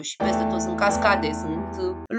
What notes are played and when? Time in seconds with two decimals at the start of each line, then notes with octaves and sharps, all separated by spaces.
0.20 E2 E3 A3 D5 G5
0.88 E2 E3 A3 D5 G5
1.56 E2 E3 G3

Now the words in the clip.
și peste tot sunt cascade, sunt uh,